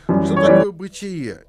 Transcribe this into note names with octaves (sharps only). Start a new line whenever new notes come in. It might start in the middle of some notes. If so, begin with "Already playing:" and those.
F#2 E3 G3
C#5
E3 G3 D5